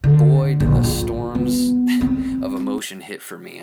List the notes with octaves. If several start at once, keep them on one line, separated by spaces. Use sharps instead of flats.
D3
A#1
F4
B3
C4